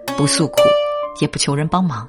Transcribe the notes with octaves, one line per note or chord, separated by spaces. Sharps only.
C#4
D5